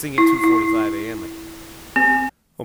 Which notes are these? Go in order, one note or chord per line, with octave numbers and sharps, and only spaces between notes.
E4
E4
C4